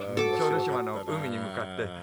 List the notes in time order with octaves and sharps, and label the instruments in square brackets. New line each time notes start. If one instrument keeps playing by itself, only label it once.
[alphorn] F#4 [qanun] A4 D6